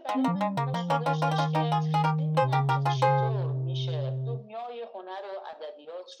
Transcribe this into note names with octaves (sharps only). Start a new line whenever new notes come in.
G#3
C4
A#3
F3
G3
G#3
C#3 A#3
F3 A#3
D#3 A#3 C#4
D#3 C#4 F4
C#4 F4
G4
C#4 F4
D#4 G4
F4 G#4
G#4
G4 A#4
G#4 C5
C3
C#3 G4 A#4
C3 G4 A#4
C#3
F4 G#4
C3
G#4 C5
C#3
C3